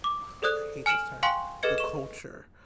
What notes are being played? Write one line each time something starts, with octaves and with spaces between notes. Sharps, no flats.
D6
G#4 A4 C5 D5 D#6 F#6
G#5 F6 D7 E7 F#7
F5 G5 G#5 C6 C#6 F#6
G#4 A4 B4 D#5 G#6 C#7
C#6 E7